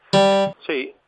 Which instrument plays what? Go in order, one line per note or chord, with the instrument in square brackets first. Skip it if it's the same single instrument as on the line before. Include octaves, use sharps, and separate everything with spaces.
[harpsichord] G3